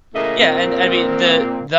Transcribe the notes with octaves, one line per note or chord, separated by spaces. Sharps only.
A2 C#3 A#3 A4 D#5 E5
A#2 A#3 C4